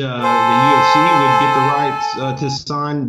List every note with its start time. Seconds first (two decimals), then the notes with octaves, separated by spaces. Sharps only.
0.23 A4 C5 G#5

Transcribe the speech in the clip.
uh, the UFC would get the rights to sign